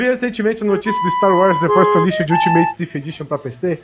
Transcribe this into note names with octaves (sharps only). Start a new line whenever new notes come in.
G#4
B5
G#4 C6
D#5
G#5 A5